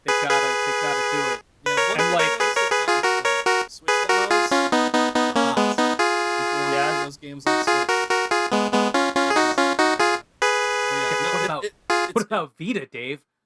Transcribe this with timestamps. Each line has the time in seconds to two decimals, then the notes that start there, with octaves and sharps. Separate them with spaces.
0.08 G#4 B4
0.29 G#4 B4
1.66 B4
1.77 A#4 C#5
1.99 G#4 B4
2.19 A#4 C#5
2.40 G#4 B4
2.56 A#4 C#5
2.72 G#4 B4
2.88 F4 G#4
3.03 F#4 A#4
3.25 A#4 C#5
3.46 F#4 A#4
3.88 G#4 B4
4.09 F#4 A#4
4.31 F4 G#4
4.51 C#4 F4
4.72 B3 D#4
4.93 B3 D#4
5.14 B3 D#4
5.35 A#3 C#4
5.57 G#3 B3
5.78 B3 D#4
5.99 F4 G#4
7.46 D#4 F#4
7.67 F4 G#4
7.89 F#4 A#4
8.10 F#4 A#4
8.31 F4 G#4
8.52 G#3 B3
8.73 G#3 B3
8.94 C#4 F4
9.15 C#4 F4
9.30 G#4
9.36 D#4 F#4
9.58 C#4 F4
9.79 D#4 F#4
9.99 F4 G#4
10.42 G#4 B4
11.90 F4 G#4